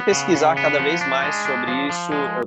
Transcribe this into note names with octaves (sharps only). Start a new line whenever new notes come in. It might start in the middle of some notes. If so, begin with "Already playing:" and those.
Already playing: B3
C#3
C#3
B3
F3
D4
G#3
D4
F3
F3
G#3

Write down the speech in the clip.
pesquisar cada vez mais sobre isso, eu